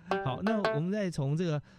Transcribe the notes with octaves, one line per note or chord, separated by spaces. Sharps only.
G3
A3
A3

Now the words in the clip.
好。那我们再从这个